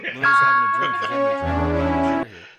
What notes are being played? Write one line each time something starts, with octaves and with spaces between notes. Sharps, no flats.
C#6 F6 G#6
C#4 C#5
E2 D4
C#4 E4